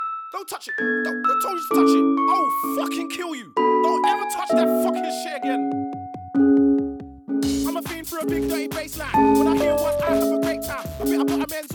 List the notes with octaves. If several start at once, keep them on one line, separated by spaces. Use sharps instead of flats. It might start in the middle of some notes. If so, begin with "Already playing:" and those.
Already playing: E6
A6
B3 D4 A4 G#6
E6
C#4 E4 A4 D6
C#6
C#4 E4 A4 D6
B3 D4 F#4 A4 B5
G#5
B3 D4 F#4 A4 E5
F#5
C#4 G#4 F#5
C#4 G#4
A3 C#4 G#4
A3 C#4 G#4
A3 C#4 G#4 A5
D5
A3 C#4 G#4 E5
C#4 G#4